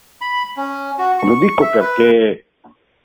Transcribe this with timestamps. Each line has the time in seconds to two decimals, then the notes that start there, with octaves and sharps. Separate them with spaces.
0.21 B5
0.57 C#4
0.98 F#4
1.19 C#6
1.61 E5
1.80 B4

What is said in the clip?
Lo dico perché